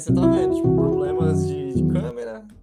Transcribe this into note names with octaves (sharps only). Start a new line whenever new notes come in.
C2 C3 F#3
E4
F#4
E4
C2 C3 E3 F#4
E4 G#4
F#4
F#4
F#2 D#3 F#3
E2 D#3 F#3